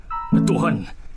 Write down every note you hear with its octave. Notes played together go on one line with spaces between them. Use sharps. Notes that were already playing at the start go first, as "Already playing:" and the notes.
A#5 B5 E6
E3 A3 C#4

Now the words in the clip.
또한